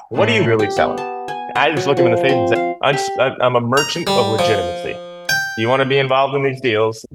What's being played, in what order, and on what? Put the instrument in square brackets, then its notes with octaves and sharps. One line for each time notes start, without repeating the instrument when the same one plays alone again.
[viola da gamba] A2
[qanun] G4
B3
A5
G#5
F#5
F#3
F3
C4
F5
[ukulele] G4
[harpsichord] A#5
G3
F3
G5